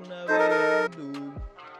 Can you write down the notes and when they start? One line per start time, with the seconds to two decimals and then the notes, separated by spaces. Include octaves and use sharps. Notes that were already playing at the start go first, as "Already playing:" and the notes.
0.28 D#4 A4 C5 D#5
0.40 A#4
0.50 A#4